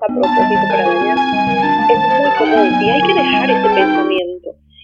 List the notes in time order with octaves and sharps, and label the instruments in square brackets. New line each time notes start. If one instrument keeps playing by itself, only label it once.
[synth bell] B3
[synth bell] B3 [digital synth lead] A5
[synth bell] G3
E3
[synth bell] A#4 [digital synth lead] G#5
[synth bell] F4
C4
[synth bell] C4 [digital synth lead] G#5
[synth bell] G3
D3
[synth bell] D4 [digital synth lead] A5
[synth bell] A3
E3
C5
G4
[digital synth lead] F#5
[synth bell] D#4
[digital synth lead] G5
[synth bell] B3 [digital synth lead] G#5
[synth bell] F#3
D3
F4
C4
G3
[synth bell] B4 [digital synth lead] A5
[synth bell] G#4
[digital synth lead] G5
[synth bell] D#4
F4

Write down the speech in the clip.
a propósito para dañar es muy común y hay que dejar ese pensamiento.